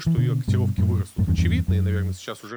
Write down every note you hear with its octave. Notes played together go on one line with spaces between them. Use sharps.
E3
B2 D3
G2 B2
F#2 A2
F#2 A2
E2 G2
E2 G2
F#2